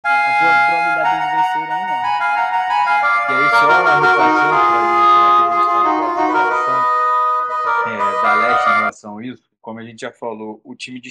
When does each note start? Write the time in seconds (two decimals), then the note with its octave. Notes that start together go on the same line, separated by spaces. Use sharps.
0.04 F5 G#5
1.04 F#5 A#5
1.21 F#5 A#5
1.37 F#5 A#5
1.70 F#5 A#5
1.87 F#5 A#5
2.03 G#5 B5
2.20 F5 G#5
2.36 F#5 A#5
2.52 F#5 A#5
2.69 G#5 B5
2.86 F5 G#5
3.02 D5 F5
3.28 D5 F5
3.52 A#4 D5
3.68 F#4 A#4
3.85 F#4 A#4
4.02 F#4 A#4
4.18 D#4 F#4
4.35 F#4 A#4
4.51 F4 G#4
5.50 F4 G#4
5.67 F4 G#4
5.84 D#4 F#4
6.01 F4
6.17 D#4 F#4
6.28 B4
6.34 F#4 A#4
6.50 B4 D#5
7.49 B4 D#5
7.66 A#4 D5
7.99 B4 D#5
8.24 D5 F5
8.48 D#5 F#5
8.65 D5 F5